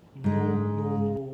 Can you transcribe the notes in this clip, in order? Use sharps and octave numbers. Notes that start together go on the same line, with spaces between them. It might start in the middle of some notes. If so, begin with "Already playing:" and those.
G#2 G#3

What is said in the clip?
no, no,